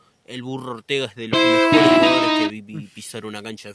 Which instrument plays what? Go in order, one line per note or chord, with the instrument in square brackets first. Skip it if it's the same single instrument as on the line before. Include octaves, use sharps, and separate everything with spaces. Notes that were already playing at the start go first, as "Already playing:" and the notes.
[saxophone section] E4 [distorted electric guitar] C5
[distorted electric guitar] D#4 F#4
D#4 D#5